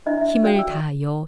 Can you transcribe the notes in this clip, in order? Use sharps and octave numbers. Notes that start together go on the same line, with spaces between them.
D4 E4 C5 D#5 E5 C6
E5
F#4 C5 D5 F5 G5 G#5
A4 E6